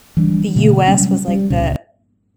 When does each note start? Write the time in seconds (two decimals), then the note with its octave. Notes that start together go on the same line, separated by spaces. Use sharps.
0.17 E3 G3 D4
0.56 B2 D3 A3 A#3
0.88 C3 F#3 G3 C#4
1.28 G3
1.50 C#2 A#2 C#3